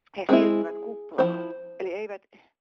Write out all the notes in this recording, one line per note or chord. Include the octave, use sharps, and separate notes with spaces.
G#3 C4 E4 G#4
F3 C4 E4 C5